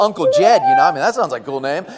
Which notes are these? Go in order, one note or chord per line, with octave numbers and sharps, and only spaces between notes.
C5
D5
F5
A5
G5